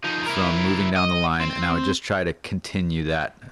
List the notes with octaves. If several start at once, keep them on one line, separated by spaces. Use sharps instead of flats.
F3 D#4
E4 A#4
D#5
C4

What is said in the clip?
from moving down the line and I would just try to continue that